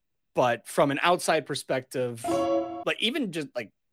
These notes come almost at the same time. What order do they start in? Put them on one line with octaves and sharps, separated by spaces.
F5 E4 C#5